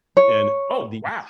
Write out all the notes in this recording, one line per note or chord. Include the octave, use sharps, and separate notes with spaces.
C#5